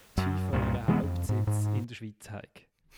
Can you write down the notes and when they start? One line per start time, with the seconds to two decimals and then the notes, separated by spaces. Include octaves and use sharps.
0.18 F#2
0.53 C2 G2 A#2
0.88 C3 E3 G#3 B3
1.03 F2
1.29 G#2
1.47 G#2